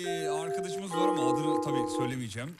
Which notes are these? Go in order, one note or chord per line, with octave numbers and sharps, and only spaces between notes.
G4 F5
D#4 F4 A#4 B4 G#5 C6